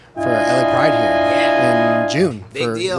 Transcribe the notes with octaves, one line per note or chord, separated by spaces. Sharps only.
D4 E4 F4 D#5 G#5